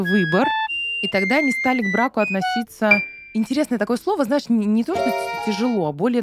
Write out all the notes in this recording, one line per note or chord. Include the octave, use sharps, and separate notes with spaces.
G#6
A5
F7
C7
B6
D#7
F#5
D7
G4 A#4 C#5 E5 F5
G#5